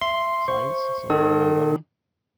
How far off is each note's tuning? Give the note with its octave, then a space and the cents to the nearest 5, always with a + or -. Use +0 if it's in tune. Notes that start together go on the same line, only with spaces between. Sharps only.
E5 +25 C6 +0
C5 +15 C#6 +0
D#3 -30 A4 +0 D#6 +40